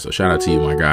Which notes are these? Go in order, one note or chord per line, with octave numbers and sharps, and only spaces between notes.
F#4
A4